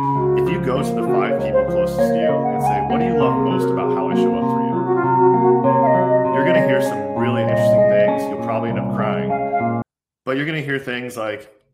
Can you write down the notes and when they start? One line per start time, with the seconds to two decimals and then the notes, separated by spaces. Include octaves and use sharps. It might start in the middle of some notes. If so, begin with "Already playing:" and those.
Already playing: C#3
0.16 C#2 F#4
0.46 F3
0.77 A#3
0.98 F4
1.07 C#3 F#4
1.30 C#5
1.38 C#2
1.52 C5
1.68 F3
1.76 C5
1.98 A#3 C#5
2.21 D#5
2.29 C#3
2.44 F#5
2.59 C#2 F#5
2.67 G#5
2.89 A#3 F#5
3.13 A#4
3.21 C3
3.36 G#4
3.51 F#3
3.59 A#4
3.81 C3 G#4
4.12 A#3 F#4
4.42 C3
4.73 F#3 F4
4.85 F#4
4.96 F4
5.03 C3
5.19 F#4
5.34 A#3
5.41 F#4
5.64 C3 C#5
5.83 F5
5.87 D#5
5.94 F#3
6.09 D#5
6.25 C3
6.33 C#5
6.47 D#5
6.56 G#3 C#5
6.86 C#4
7.16 A#2
7.35 C#5
7.47 C2 D#5
7.78 G#3
8.08 C#4
8.38 A#2
8.69 C2
8.99 G#3
9.29 C#4 F5
9.53 F5
9.60 A#2